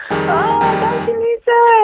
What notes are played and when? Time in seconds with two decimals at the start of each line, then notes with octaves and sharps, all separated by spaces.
0.10 F2 D#3 G3 G#4
0.30 G4
0.36 G#4
0.50 G#5
0.61 F2 D#3 G3 G5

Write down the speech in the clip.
Oh, dankie Lise.